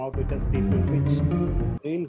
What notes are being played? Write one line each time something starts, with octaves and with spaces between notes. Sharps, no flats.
E1
C2
G#1
G2
F2
C#3
D3
E2
F3
F#1
A#2